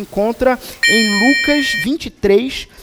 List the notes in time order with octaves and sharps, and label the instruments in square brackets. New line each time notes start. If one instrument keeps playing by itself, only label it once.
[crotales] A#6 D7 G7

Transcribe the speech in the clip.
encontra em Lucas 23,